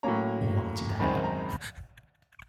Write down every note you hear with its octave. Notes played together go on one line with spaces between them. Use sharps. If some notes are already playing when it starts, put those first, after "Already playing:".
A2 F#3 A#3 C#4 A#5
F#2 D#3 G#3 C4 B5
A#5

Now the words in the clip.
我忘记带了。